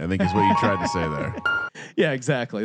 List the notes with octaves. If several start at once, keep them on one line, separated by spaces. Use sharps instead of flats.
G#5
A#5
G#5
C#6
F6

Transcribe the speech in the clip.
I think is what you tried to say there. Yeah, exactly.